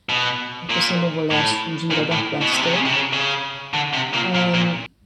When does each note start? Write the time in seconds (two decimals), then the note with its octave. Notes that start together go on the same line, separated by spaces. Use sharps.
0.09 B2
0.70 A#2
1.31 A2
1.91 A#2
2.12 A2
2.41 B2
2.52 C3
2.63 C3
2.73 C#3
2.85 C3
2.92 C#3
3.13 C#3
3.74 D3
3.94 C3
4.14 A#2
4.35 A#2
4.54 A#2